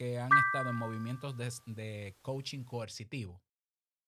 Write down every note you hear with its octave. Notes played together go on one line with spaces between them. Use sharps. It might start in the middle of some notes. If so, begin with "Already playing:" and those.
D6 G6 B6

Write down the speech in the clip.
han estado en movimientos de, de coaching coercitivo